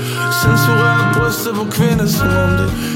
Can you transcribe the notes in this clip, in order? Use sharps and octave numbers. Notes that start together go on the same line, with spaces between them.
F4
A#2 D3 D4
D#3 F3 A3
G1 C#4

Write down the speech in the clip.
Censurerer bryster på kvinder, som om det